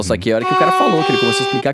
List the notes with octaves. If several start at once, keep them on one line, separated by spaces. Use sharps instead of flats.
F#4
G4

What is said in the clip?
Uhum. saquei a hora que o cara falou, que ele começou a explicar,